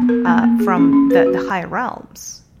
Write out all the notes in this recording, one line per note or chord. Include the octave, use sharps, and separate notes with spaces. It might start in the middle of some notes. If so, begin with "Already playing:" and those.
Already playing: B3
A#4
A#3
A#3
G#4
C#4
C#4
B4
F#4